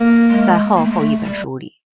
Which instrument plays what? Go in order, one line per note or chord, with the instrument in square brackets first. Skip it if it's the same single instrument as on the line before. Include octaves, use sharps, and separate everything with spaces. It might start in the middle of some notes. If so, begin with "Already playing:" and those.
Already playing: [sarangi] A#3
[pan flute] G#3
A#3
A3
G#3
A3
G3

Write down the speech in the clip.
在厚厚一本书里，